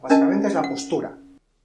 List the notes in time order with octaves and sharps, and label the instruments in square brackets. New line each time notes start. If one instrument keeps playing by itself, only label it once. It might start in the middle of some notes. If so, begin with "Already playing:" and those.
[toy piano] C#4 D4 A#4 D#5 A5
F#5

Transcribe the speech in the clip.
Básicamente es la postura.